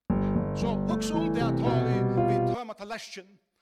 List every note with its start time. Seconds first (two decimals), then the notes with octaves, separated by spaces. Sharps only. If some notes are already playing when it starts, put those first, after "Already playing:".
0.10 G1
0.36 G1
0.62 G1
0.88 A3
1.14 E3
1.40 C3
1.66 B2
1.92 G3
2.17 F4